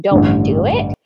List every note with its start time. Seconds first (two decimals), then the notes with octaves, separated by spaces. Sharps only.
0.11 A1 G2 D3